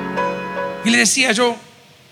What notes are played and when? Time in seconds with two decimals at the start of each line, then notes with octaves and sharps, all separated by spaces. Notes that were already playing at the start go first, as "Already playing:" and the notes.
Already playing: C#2 C#3 F#3 A3 B4 C#5
0.17 B4 C#5
0.56 B4 C#5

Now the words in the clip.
Y le decía yo,